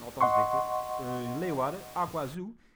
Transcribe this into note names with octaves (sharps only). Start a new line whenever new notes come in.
D#5 F#5 C6 C#6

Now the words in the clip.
Althans dichter. In Leeuwarden, Aqua Zoo.